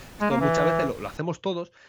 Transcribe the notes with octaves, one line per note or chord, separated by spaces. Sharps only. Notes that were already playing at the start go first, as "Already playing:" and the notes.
G#3
A#3
E3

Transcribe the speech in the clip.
Esto muchas veces lo, hacemos todos